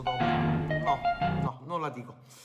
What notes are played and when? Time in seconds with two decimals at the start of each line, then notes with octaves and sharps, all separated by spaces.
0.07 F#5
0.20 F2 D#3 A#3 F4 F5
0.71 D#5
0.87 F5
1.05 F5
1.21 F#2 D#3 F5